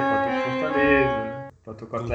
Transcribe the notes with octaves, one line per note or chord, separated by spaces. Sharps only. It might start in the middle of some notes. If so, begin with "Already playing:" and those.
Already playing: C#4
C4
C#4